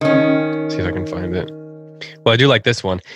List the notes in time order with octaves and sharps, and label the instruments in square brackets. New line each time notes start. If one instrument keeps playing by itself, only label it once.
[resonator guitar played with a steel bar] D#3 C#4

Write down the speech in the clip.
see if I can find it. Well, I do like this one.